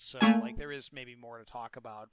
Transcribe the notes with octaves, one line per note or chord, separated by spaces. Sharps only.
A3 A#3 G#5